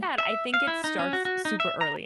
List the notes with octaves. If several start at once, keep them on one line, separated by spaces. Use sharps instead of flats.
E5
F5
E4
D#4
C#4
F#4
F#4
D#4
E5
A#5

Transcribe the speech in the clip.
that, I think it starts super early.